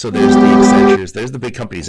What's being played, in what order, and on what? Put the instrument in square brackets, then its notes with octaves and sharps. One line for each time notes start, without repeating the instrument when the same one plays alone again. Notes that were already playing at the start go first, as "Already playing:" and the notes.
[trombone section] F#3 G#3 B3 [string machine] G4